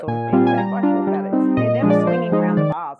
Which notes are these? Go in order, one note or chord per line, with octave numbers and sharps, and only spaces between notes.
A#2 G#5
G3 C4 F4
G#5
G3 A#5
D4 F4
G3
C4 D#4
A#2 D#5
D#5
F3 G#3 D4
D5
F3 C5
G#3 D#4
D#3 D5